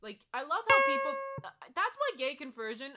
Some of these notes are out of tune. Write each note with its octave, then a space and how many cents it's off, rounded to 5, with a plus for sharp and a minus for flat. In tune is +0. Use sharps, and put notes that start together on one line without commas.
C#5 -30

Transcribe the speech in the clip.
Like, I love how people. That's why gay conversion.